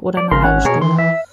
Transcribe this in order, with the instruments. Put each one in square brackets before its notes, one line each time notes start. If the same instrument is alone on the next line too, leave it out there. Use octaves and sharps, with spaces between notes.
[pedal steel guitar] D5
[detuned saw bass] G#1 [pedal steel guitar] C#3 A#4 C6
[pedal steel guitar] C#4 F#5
[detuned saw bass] B2 [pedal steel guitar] G#4 A#4 C#5
[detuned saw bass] E3 [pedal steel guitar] C6
[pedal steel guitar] E5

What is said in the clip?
oder eine halbe Stunde.